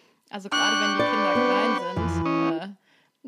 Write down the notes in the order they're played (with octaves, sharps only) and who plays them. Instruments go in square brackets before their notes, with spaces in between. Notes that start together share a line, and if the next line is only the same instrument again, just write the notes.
[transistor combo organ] D4 G5 C#6 [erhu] F#6
[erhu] B4 [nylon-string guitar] D5
[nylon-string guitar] B3 C4
[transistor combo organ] F2 [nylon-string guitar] E3
[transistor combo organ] C#4 D#5